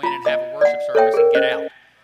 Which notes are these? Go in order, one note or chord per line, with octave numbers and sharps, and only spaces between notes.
F4 A#5
D#5 D#6
D5 F#5
A4 C#5 E5 G5
G#4 A#4
C#4 C5 D#5